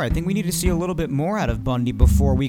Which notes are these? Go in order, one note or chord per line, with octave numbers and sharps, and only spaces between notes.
E3
F#3
C4
D2 G2